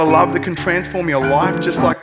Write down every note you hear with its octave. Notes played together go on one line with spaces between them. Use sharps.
G#2 C#3 G5 C#7 D#7
D2
D#2 F6 F#6 D7
D3 E3 F3 A3
E1 B1 F#2 B2 G5 D6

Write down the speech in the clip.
a love that can transform your life just like